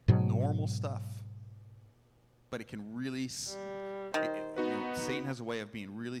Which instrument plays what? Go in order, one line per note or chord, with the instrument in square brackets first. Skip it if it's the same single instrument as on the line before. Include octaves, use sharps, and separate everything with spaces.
[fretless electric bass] G#2 B2 F#3
[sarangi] G3
[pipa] D#3 [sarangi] C5
[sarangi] B3 [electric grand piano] D#4 F#4 B4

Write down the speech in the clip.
Normal stuff. But it can really, it, it, you know, Satan has a way of being really